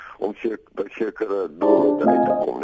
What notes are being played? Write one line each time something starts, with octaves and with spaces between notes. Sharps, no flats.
E4 G4 G#4 C5 D5 A5
D4
A3 C4 F4 D#5 F5 G#5
C5 D#5